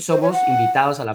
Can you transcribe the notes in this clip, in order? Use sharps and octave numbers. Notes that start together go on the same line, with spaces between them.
C5
C#5
F#5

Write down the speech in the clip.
somos invitados a la